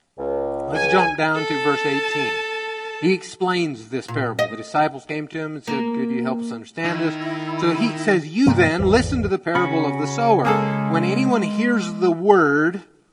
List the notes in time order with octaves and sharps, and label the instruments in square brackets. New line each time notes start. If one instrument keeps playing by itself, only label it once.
[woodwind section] C#2
[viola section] G#5
[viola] A4 A5
[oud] A#2
D#5
A#3
[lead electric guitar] D#3 D#4 [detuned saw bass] E4
[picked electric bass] G2 C3 F3 A#3
G#1 E2
[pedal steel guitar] C#3 C#4 F#4 [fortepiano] B5
[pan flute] G#3 [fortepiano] A#3 G#4 A4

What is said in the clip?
Let's jump down to verse 18. He explains this parable. The disciples came to him and said, Could you help us understand this? So he says, You then listen to the parable of the sower. When anyone hears the word,